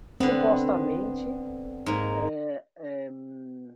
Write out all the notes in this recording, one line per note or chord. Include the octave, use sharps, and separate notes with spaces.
D3 B3 C4
G#2 A#3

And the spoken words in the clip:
supostamente é, é,